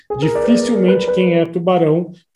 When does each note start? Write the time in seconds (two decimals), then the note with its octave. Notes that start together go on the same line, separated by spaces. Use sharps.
0.10 G#4
0.22 A#4
0.35 D5
0.43 B4
0.49 D5
0.88 B4
1.08 B4